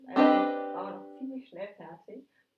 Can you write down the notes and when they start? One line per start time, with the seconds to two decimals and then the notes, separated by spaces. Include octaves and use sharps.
0.16 C4 D4 G4 B4 D#5